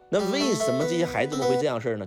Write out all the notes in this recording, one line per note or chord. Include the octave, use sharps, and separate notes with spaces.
G3
A3
A3
B3
C4
B3